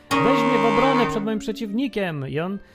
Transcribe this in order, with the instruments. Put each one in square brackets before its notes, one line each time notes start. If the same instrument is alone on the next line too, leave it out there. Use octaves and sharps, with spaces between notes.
[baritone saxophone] D#3 [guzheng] C#4 G#4 D#5